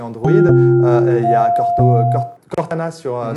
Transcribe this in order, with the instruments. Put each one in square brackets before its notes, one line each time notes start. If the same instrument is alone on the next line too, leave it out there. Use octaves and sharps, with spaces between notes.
[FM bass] D#3 [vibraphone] F4 G5
[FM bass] C3
[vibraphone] F5
[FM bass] B2